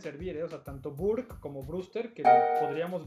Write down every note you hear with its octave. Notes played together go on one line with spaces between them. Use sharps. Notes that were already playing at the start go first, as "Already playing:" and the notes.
A#4 D#5 F#5 G5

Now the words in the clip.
servir, ¿eh? o sea, tanto Burke como Brewster, que podríamos